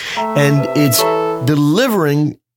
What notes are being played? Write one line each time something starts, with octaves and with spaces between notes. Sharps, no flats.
A3 E5 G5 A#5
C3 B4 A5
E3 G4 A4 C#5 A#5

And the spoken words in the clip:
and it's delivering